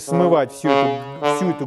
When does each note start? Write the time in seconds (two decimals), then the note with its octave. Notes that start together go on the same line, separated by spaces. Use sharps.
0.08 C#3
0.65 C#3
1.22 D3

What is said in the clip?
смывать всю эту, всю эту